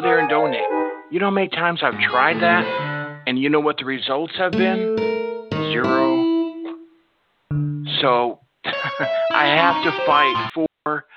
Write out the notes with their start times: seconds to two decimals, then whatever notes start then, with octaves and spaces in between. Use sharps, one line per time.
0.01 A#4 F#5 D6 D#6
0.16 G#5
0.28 D5 F5
0.41 A#4 C5 D5 A5
0.58 A4 C5 G#5
0.70 D#4 G4 B4 G#5
1.93 G#2
2.10 G#4
2.30 A#2 A3
2.62 C5 B5
2.78 D3
4.53 A3
4.97 A#4
5.52 D#3
5.84 E4
7.51 D3
8.73 C#5
9.03 E5
9.31 E4
9.57 C#4
9.70 D#4
9.83 G4
9.99 C5
10.12 F4
10.35 A2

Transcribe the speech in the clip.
there and donate. You know how many times I've tried that? And you know what the results have been? Zero. So I have to fight for